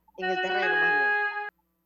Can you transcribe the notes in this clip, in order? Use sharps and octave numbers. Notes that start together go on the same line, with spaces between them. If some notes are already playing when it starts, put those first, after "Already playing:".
F#4
F#4
F#4
G#4